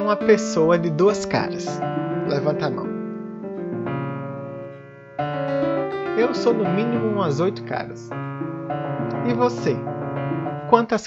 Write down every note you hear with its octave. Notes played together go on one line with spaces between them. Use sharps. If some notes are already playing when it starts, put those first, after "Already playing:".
Already playing: D4
A3
G3
F3
D3
D3
E3
F3
G3
F3
G3
G3
A3
G3
F3
A#2
C#3
D3
C#4
C#4
E4
G4
G4
F4
E4
G3
E3
D3
A#2
C#3
E3
D3
C#3
A#2
C#3
A#2
C#3
D3
C#3
C#3
E3
D3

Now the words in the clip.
uma pessoa de duas caras? Levanta a mão. Eu sou no mínimo umas oito caras. E você? Quantas